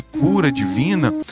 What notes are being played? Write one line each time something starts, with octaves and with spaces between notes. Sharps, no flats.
D#4
C#4
C#4
C#4
D#4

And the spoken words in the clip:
cura divina,